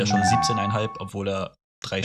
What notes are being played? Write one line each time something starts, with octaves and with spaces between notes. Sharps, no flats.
F#5
A6
F#5
G5
C#6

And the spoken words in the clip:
er schon 17,5, obwohl er drei ja.